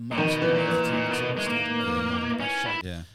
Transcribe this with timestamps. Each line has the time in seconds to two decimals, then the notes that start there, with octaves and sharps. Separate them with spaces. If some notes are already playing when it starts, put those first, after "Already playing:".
0.12 A#2
0.17 B2 D#3
0.42 E3
0.54 A#2
0.68 E3
0.92 A#2
1.11 B2
1.37 G#3
1.47 A#3
2.40 C#4
2.65 E4